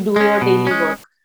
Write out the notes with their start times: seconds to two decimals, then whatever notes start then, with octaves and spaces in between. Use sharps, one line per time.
0.16 G#3 C#4
0.41 B2
0.67 G#3 C#4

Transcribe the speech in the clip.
do your daily work.